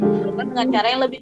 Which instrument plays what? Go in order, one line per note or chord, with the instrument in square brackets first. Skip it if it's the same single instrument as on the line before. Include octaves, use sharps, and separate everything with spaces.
[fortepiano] D3 F3 G#3 G4